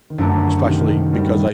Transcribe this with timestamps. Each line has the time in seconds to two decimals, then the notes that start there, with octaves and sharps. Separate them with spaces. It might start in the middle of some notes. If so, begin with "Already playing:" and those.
0.10 D#3
0.18 F#2 D3 F#3 A3 D4
0.66 C3 D#3
1.13 D#3 G3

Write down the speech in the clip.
especially because I